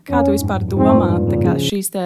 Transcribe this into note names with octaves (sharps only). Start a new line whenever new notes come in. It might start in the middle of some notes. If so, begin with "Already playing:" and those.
F2 C#4
G#2
G2
A#2
F2 G#2 C4
G2 A#2
G2 A#2
A#2 C#3
C#3 F3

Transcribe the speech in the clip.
Kā tu vispār domā, kā šīs